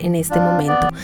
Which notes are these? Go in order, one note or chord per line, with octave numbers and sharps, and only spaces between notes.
D4 F4
B3 D5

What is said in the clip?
en este momento.